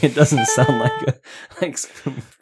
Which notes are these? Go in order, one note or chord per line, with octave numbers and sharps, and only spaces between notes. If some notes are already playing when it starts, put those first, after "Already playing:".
G5
A4
A4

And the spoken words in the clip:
It doesn't sound like a like some